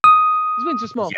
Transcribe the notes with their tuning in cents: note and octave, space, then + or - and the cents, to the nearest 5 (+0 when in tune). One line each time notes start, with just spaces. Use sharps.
D#6 +5